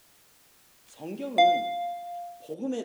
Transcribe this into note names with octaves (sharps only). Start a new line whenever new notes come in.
F5